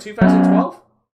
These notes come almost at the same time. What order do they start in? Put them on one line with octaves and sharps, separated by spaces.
F#3 B3 C#4